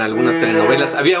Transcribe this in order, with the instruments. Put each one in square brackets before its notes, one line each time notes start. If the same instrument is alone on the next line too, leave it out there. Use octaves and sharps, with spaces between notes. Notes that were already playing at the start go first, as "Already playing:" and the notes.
[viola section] E3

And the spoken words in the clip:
algunas telenovelas. Había